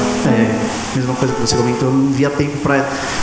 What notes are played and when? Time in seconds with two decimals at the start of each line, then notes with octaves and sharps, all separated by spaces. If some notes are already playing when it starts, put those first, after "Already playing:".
Already playing: G#3 B3
0.24 B3
0.28 A3
0.45 A3
1.28 A4
1.51 F#4 A4